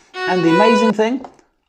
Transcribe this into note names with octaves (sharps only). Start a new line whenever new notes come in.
F#4
B4